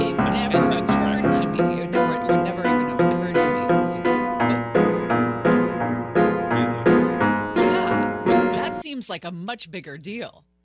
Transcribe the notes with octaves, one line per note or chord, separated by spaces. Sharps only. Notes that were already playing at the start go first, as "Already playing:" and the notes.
Already playing: C#3 F3
C#2
C#3 F3
C#2
C#3 F3
F3
B3 F4 B4
F3
B3 F4 B4
F3
B3 F4 B4
F3
B3 F4 B4
A#2
F3 G#3 B3 F4
A#2
F3 G#3 B3 F4
A#2
F3 G#3 B3 F4
A#2
F3 G#3 B3 F4
G#2
F#3 A#3 F4
G#2
F#3 A#3 F4